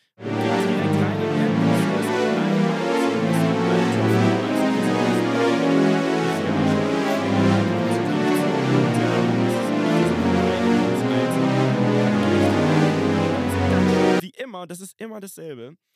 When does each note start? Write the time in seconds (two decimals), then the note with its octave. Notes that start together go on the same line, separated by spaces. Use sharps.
0.17 A2 F#3 A#3 D4 G4
0.58 G#2 D#3 G3
0.98 D3 F3 A3
1.39 A2 E3 G3 A#3 C#4
1.80 A3 D4 F#4 B4
2.21 E3 G3 A#3
2.62 A#3 C#4 F4 A4
3.03 A2 E3 A3 C4
3.44 F3 A#3 C#4 F#4 A4
3.84 A2 F#3 B3 E4 G4
4.25 G#3 C4 D#4
4.67 A#2 F#3 B3 D#4 G#4
5.07 A#3 C#4 F4 A#4 D5
5.48 E3 G#3 C#4 F#4
5.89 E3 A3 C#4 F#4
6.30 G2 D#3 G#3 C4
6.70 G#3 C#4 E4 G4
7.11 G#2 E3 G3 C4 F4
7.52 A2 F3 A#3
7.93 D3 F#3 A3 D4 F#4
8.34 C3 E3 G3 A#3 D4
8.75 A#2 F3 A#3 D#4 F#4
9.16 A#2 G3 C4
9.57 E3 A3 D4 F4
9.97 F2 C#3 F#3 A#3
10.38 A#2 F#3 A#3 D4
10.79 B2 G#3 C4
11.20 C3 E3 G3 C4 D#4
11.61 B2 G#3 B3 D4
12.02 G2 D#3 G#3 C#4 F4
12.42 D#3 G#3 B3 D4 G4
12.84 G2 E3 G#3 C4
13.24 F#2 C#3 F#3 B3
13.65 F#3 B3 D#4 G4 A#4